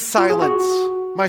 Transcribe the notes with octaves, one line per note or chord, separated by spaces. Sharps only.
F4
G#4
F#4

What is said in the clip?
silence. My